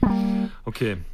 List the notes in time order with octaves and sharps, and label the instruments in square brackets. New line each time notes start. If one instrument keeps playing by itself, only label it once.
[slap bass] B3
G3
A#3